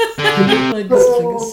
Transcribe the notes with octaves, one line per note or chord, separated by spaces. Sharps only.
D3
C3